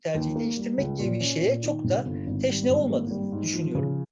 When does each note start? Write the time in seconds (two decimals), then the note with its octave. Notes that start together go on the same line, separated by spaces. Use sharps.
0.14 D#2
0.36 A#3
0.57 G3
0.78 C#2
0.99 A#2
1.21 C#4
1.41 A#2
1.63 D#3
1.84 C3
2.06 G1
2.27 G#1
2.48 G3
2.69 G#1
2.90 A#3
3.11 G3
3.32 G#2
3.53 F3
3.75 C#3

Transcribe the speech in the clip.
tercihi değiştirmek gibi bir şeye çok da teşne olmadığını düşünüyorum.